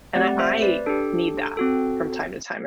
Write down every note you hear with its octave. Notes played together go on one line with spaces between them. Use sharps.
A3 C4 G4 D5 F#5
C5 E5
B4 D5
D4 G4 A4
C4 F#4 A4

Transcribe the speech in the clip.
And I, mm. I need that from time to time.